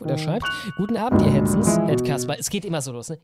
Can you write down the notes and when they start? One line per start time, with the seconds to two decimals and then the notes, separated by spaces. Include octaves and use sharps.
0.05 D#3
0.42 C#6 F#6 F7
1.11 G#1 C#2 G2 A#2 D3 F#3
1.65 E3 F3 G#3 E4
1.90 B2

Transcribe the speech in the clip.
Und er schreibt: Guten Abend, ihr Hetzens. Ed Kasper. Es geht immer so los, ne?